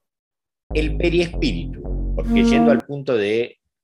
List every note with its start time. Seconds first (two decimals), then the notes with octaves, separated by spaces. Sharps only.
0.71 G#1
1.33 F1
1.85 F#1
2.25 A#3
2.54 E4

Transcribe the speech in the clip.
el periespíritu, porque yendo al punto de